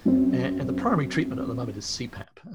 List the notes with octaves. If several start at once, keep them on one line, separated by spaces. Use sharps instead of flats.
F#2 C4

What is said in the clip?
and, the primary treatment at the moment is CPAP.